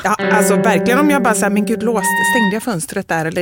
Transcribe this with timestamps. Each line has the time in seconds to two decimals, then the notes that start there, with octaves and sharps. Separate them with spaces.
0.19 F#3 G3
2.01 A#5